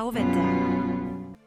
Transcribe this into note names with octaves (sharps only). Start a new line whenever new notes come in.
F#2 B2 G3 B3 C#4 F4